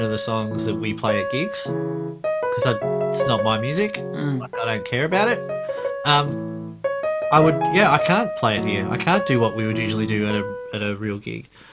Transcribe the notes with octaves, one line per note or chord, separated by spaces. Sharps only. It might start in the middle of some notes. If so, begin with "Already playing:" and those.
Already playing: C#5
A2 E3
C#5
C#3 E3
D#5
B4
C#5
C#3 F#3 E5
E5
C#5
C#5
C#3 F#3
B4
C#3 F#3 B4
C#5
D#5
C#5
B4
C#5
A2 E3
C#5
D#5
D#5
D#5
C#3 E3 E5
G#5
E5
D#5
A2 F#3
C#5
A2 E3
B4